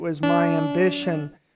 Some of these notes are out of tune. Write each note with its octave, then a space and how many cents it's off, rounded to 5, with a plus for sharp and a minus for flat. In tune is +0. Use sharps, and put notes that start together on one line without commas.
D4 -35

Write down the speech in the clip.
was my ambition